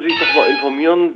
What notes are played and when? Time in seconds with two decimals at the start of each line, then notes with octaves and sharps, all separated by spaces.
0.10 A#5
0.17 A4
0.23 B4
0.29 G#5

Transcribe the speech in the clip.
sich doch mal informieren,